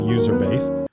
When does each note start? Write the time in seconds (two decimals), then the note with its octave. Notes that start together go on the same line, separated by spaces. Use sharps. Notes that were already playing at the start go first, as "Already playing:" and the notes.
Already playing: D#2 D#3 F#3
0.08 F#4
0.17 A#3 A#4
0.32 B3 B4
0.46 C#4 C#5